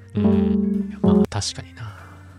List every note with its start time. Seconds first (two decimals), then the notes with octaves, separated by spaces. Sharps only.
0.17 G#3
0.24 G3 A3
1.03 F#3 G#3